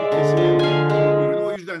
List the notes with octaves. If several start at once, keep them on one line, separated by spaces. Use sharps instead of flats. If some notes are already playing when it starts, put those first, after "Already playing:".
Already playing: G#3 D5 E5 G#5
D3
F3
D3 F5 G#5
G#3